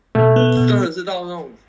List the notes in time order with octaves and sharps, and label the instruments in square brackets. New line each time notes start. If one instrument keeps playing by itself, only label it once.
[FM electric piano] B2 [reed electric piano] A3
[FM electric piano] B3
B2